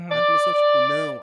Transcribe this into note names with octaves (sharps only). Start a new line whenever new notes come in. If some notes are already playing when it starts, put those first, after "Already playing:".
D5